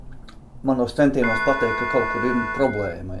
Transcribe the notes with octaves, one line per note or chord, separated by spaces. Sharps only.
A3 B4 A5 F#6 C7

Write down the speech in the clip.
manos centienos pateikt, ka kaut kur ir problēma.